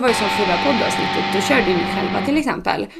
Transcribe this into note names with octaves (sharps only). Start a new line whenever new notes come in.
G2 F#3